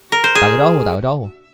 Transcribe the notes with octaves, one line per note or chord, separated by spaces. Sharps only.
A#4
C5
G#4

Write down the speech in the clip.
打个招呼，打个招呼。